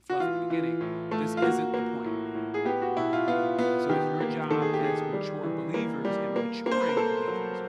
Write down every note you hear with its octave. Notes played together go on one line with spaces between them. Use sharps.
F#4
E3 F4
E3
A2
A3
F4
A#3 F#4
A#3
A2
A2
G#4
B3 G4
F#4
B2 E4
F4
B3 F4
B3
D#3 G4
A#3
D#3 A4
G#4
G4
D#3 G#4
G3
E3
A#3
G3
A#3
A#3
C5
B4
A#4
A#3 A4
F#3